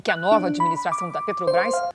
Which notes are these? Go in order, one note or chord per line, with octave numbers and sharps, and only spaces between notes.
F#6
D4
B5
D6
C5
F5